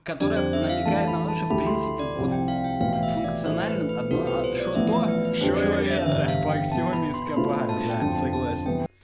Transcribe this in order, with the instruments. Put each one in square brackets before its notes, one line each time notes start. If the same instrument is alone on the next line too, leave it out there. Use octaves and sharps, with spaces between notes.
[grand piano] F2 D3 G3 D4 G4 [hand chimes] D5
[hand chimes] C5
E5
F5
[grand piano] A1 A2 E3 A3 D4 [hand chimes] A5
[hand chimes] B5
A5
[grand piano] D2 D3 A3 E4 G4 [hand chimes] B5
[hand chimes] C6
C6
D5
[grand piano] C2 C3 F3 C4
[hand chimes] G5
F5
G5
[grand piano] B1 A2 E3 [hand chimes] F5
[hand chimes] F5
E5
D5
[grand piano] A2 E3 A3 E4 [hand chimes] C5
[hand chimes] B4
B4
[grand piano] C2 B2 B3 F4 C5 [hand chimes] A4
[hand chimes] B4
C5
D5
[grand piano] A1 A2 F3 B3 [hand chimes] E5
[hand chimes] E5
B4
B4
[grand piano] F2 D3 G3 D4 G4 [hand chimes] C5
[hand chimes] D5
E5
[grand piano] G1 G2 E3 [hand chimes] E5
[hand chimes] F5
G5
[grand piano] B2 B3 E4 [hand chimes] A5
[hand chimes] B5
C6
[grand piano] B2 A3 D4 F4 C5 [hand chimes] B5
[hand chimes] A5
G5
[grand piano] G1 F2 D3 F3 [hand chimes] A5
[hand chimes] A5
[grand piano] C3 E3 G3 B3 [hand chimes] G5